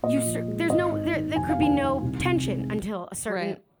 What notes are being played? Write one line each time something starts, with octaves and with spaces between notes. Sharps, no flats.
A#2 D#5
F3
G#3
G#1 D#5
G#2
D#3
F1 G#5
F5
D#2 G#5
D#3
C2
C3
G#3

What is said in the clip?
You. There's no. There. There could be no tension until a certain Right.